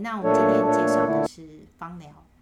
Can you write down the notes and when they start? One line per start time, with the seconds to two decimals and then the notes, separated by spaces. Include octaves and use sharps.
0.24 A#2 A3 D4 A4 C#5
0.64 A#2 A3 D4 A4 C#5
1.05 D3 A3 E4